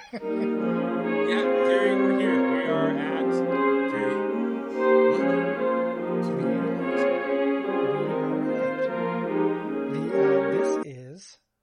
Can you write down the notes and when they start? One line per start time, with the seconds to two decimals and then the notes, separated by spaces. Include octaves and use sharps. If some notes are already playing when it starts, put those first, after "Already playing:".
0.20 G3 A#3 D#4 A#4
0.61 F3 A#3 C#4 G#4
1.02 A#3 D#4 G#4 C#5
1.44 C4 F4 G#4 C5
1.84 G3 C4 G4 C#5
2.26 C4 F4 A#4 C#5
2.68 D#3 G3 A#3 C#4
3.09 F3 C4 G4
3.50 C#4 G#4 C5
3.92 G#3 D#4 G4
4.33 A#3 C#4 G4
4.74 A#3 D#4 G4 C5
5.16 F3 G#3 C#4 G#4 C#5
5.57 A#3 F4 C5
5.97 F3 A#3 D#4 G4
6.40 F3 A#3 C#4
6.80 C4 F4 G#4 C#5
7.22 C#4 G#4 C#5
7.62 G3 C4 F4 G#4
8.04 D#3 G#3 C4 D#4 A#4
8.46 A#3 F4 C5
8.87 F3 A#3 F4 A#4
9.28 G#3 D#4 G4
9.70 A#3 C#4 G#4
10.11 G3 C#4 G4 A#4 C#5
10.52 A#3 D#4